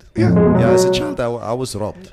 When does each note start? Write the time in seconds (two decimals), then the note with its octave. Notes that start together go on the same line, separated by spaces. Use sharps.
0.18 A2
0.27 F2
0.36 G#3
0.45 B2
0.55 F#3